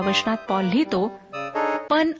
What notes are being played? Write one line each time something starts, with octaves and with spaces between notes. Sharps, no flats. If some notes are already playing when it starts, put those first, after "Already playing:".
G2 G4 D5 C6 D#6
E5 D#6 G6
A#3 B4 B5 D6
G3
C#3 D5 D#6 E6
D4 D#4 G#4 A4 C#5 D#5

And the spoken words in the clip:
वचनात पॉल लिहितो पण